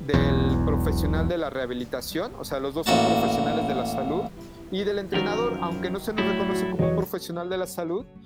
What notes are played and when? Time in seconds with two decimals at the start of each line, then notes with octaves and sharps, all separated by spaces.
0.14 E1 B1 E2
2.86 A1 A#3 F#4 A5
5.13 F#2 D#3 F3 F#3 A#4
6.18 A2 F#3 G3 E4
6.51 F#4
6.79 E2 F#3 C#5 D#5